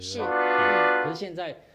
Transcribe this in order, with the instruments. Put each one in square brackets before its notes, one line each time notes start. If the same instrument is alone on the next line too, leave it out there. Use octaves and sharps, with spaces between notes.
[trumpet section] B3 D4 F4 F#4 B4 D5